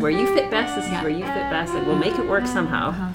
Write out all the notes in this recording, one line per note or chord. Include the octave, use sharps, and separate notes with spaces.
G4
D4 F#5
C#4
F4 F#4
B3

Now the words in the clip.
where you fit best. This Yeah. is where you fit best, and we'll make it work somehow." Uh-huh.